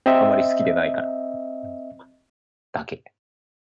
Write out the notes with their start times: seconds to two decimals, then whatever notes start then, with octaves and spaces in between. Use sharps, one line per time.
0.06 C4 D#5 E5